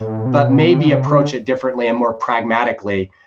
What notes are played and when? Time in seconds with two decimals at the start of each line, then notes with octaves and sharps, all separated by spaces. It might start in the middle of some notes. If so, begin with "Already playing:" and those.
Already playing: A2
0.26 C3
0.32 B2
0.69 C3
0.79 D3
0.87 C3
1.07 D3